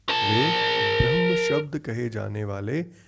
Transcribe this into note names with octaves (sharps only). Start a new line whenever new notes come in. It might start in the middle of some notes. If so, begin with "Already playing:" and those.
A#4 A5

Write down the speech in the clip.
वे ब्रह्म शब्द कहे जाने वाले